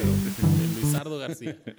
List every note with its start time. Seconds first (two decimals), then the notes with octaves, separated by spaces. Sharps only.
0.03 G1 G3
0.42 G2 D3 E3
0.83 D3